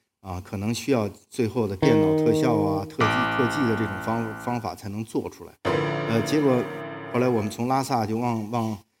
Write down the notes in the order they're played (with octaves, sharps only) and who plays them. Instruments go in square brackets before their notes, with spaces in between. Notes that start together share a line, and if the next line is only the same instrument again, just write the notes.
[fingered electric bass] D#3
[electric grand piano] A1 D6
[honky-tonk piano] A1 D3 F3 A#4 B4 C6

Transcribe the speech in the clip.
啊，可能需要最后的电脑特效啊、特技、特技的这种方方法才能做出来。呃，结果后来我们从拉萨就往往